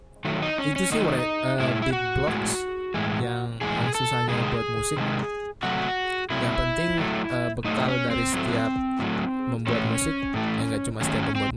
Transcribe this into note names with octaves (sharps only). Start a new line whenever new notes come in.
D#3 F#3 A3
D#4
C#4
C#4
D#3 F#3 A3 D#4
A2 G#3 E4
E4
F#4
A2 G#3
A2 E3 G#3
A2 E3 G#3 G#4
A4
C3 D#3 G#3 G#4
C3 D#3 G#3
C3 F#3 A3 F#4
C3 F#3 A3 E4
A2 F#3 A3
A2 F#3 A3 D#4
C#4
C4
A2 F#3 A3
A2 F#3 A3
A2 E3 A3 C#4
A2 E3 A3
D#3 F#3 A3 C#4
C4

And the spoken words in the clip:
Itu sih uh, beat blocks yang yang susahnya buat musik. Yang penting uh, bekal dari setiap membuat musik eh nggak cuma setiap membuat